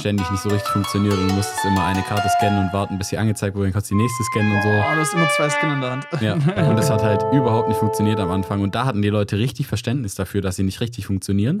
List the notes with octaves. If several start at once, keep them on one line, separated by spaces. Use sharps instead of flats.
B3
D5
E6
C#6
A4
F#4
A5
B3
F#4
F5
G#5
C6
G#5
G#4
D5
D4
G#2 C3 A4 C5 E5